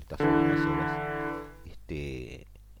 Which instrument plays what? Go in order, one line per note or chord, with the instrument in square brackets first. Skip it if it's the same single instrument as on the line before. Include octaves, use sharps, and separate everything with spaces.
[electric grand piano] D3 E3